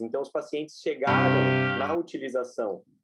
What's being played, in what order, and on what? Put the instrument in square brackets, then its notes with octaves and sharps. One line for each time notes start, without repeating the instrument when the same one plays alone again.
[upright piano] G2 [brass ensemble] C3 [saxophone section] G4 F5